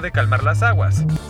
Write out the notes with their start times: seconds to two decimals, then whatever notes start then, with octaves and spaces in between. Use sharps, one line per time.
0.14 G#2
0.42 G#2
0.70 G2
0.98 D#3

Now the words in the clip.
de calmar las aguas.